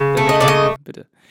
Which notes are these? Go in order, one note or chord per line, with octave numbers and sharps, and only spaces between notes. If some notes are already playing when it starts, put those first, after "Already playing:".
Already playing: C#3
A3
D#5
C#3 D5
D#5